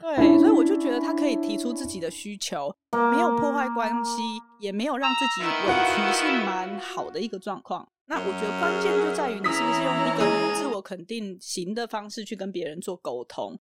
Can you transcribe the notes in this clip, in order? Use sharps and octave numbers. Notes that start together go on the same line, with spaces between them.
C#4 D4 E4
A#3
A#5 E6
D#3 B3 E4
F4 F#4 F#5
F#2
G#4 F6
E3 C#4 E4 A#5 D#6 B6
G#3 G#4